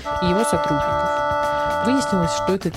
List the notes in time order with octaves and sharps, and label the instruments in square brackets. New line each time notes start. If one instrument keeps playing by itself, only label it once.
[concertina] D4 E5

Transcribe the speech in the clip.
и его сотрудников. Выяснилось, что этот